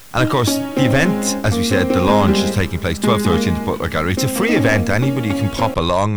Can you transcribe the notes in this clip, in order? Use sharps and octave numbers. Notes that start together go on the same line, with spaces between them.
D#4
C#4
C4
G#3
A#3
C4
C4
G#3
G3
G#3
G#3
A#3
C4
A#3
D#4
C#4
C4
A#3
C#4
C#4
C4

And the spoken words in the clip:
And of course, the event, as we said, the launch is taking place twelve thirty in the Butler Gallery. It's a free event; anybody can pop along.